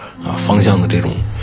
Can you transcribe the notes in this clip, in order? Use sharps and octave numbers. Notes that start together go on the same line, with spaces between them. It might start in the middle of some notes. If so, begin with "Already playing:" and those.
A2 F3 C4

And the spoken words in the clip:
啊，方向的这种